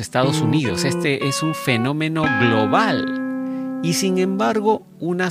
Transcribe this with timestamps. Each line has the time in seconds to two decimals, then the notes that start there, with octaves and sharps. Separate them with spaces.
0.23 D#3 A4
0.65 F3 B4
1.21 C#5
1.68 F#4
2.24 C4 G#5